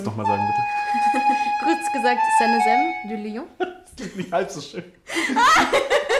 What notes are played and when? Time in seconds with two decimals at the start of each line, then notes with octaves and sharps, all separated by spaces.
0.24 A5
0.28 G#5
2.17 A5
2.37 G#5
2.59 F#5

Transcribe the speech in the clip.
es nochmal sagen, bitte? Kurz gesagt, CNSM de Lyon. Das klingt nicht halb so schön.